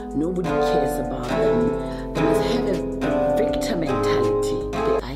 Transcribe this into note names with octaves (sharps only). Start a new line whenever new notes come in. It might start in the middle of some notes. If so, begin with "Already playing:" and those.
Already playing: G#3 B3 G#4
D3 F3 B3 F4
C3 E3 A3 E4
F2 C3 E3 G#3
C3 F3 B3 D4
G#2 G#3 C4 G#4
F3 A3 C4 G#4